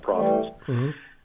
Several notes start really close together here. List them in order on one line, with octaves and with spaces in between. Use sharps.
A3 G3 E3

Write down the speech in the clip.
province. Mm-hmm